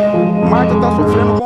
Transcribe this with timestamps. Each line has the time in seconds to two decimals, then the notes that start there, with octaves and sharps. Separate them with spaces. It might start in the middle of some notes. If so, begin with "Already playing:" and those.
Already playing: G#3 D#5
0.14 F3
0.42 F2
0.70 G#3
0.98 G#2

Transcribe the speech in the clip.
Marta está sofrendo com